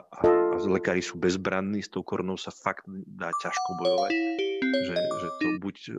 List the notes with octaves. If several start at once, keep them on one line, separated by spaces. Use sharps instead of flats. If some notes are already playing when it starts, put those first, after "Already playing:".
F4 A4 D#5
D6
F#5
C#5
F5
E4
G4
C4
C#5
D#5
D6
D#4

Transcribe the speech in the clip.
a, a lekári sú bezbranní, s tou koronou sa fakt dá ťažko bojovať, že, že to buď